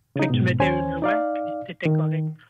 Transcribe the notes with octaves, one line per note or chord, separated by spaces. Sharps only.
C#3 D#4
G#2 B2
D#2 C#4 C5 G#5
D#4 D5 F5
D#3